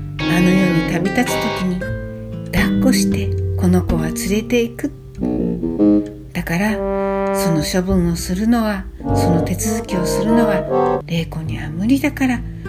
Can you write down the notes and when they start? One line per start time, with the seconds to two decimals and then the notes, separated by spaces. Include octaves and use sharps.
0.20 F2 D#3 C#4
1.28 G#2 G4 B4 C#5 A#5
2.57 G3 D#4
3.12 F#2
3.89 A#3
5.21 B1
5.38 A#1
5.62 E2
5.78 G#2
6.70 G3
9.01 B2 D3 A#3 C#4 D4
9.61 A3 A#3 A4
9.88 G#3 D4 E4 A#4 C5
10.26 G#3 D#4 E4 A#4 D#5 E5
10.69 F#3 B3 G4 A4 C5 C#5